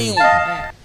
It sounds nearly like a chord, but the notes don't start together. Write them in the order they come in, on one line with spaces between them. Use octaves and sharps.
A5 F5 D#5